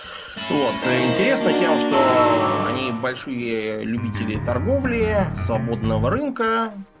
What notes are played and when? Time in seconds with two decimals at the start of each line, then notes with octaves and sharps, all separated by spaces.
0.37 A3 C#4 B5
0.82 D#3 A#3 E4 C5 A5
1.41 A#3 D4 F#4
1.92 G#2 D3 E3 F#3 D#4 A5 E6
2.38 G2 D#3 D6
3.97 G#2
4.14 G2
4.34 D1
4.47 F#2
4.84 A#1
5.01 F2
5.17 D#1
5.37 F#2
5.55 C3
5.83 G#1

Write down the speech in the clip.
Вот. Интересно тем, что они большие любители торговли, свободного рынка,